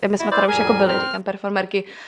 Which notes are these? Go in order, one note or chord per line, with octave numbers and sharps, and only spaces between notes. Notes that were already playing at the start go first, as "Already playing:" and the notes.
E4 F#4 D#5
E4 B4 C5 D5
F2 A2 G3 G#4 A#4 G#5
C4 F6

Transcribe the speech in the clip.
My jsme teda už jako byli, říkám, performerky.